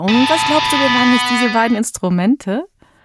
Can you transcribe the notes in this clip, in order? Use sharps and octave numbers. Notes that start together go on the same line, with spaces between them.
B3 A5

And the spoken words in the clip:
Und was glaubst du, wir waren jetzt diese beiden Instrumente?